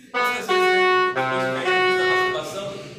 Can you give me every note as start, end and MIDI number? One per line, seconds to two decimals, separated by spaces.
0.15 0.38 59
0.49 1.07 66
1.15 1.57 48
1.66 2.33 66